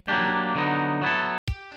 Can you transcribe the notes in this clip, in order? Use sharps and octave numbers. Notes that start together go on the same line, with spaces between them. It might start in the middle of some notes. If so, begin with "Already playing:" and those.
F#3 A#3 D4 G4
D3 F#3 B3 D#4
F#3 B3 E4 A4